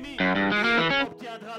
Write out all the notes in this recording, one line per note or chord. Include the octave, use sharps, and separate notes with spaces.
F#2
G2
G#3
A#3
E3
C#4